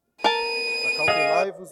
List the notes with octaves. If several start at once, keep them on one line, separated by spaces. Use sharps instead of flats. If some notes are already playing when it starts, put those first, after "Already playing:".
A#4 A5 D#7
G#4 D#5 F5